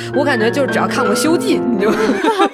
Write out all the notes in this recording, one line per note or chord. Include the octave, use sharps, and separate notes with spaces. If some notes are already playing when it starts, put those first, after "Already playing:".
Already playing: A#2 F#6
A#2 G6
A6
F#3 G#6
A3 G6
B3 F6
E6
F6
C3
F3
G#3